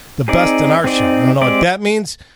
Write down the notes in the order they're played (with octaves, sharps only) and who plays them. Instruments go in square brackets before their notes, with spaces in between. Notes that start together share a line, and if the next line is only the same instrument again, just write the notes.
[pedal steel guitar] C4 D#4 G#4 D5
C4 D#4 G#4 D5
G#3 C4 G4 D5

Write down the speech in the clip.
the best on our show. I don't know what that means.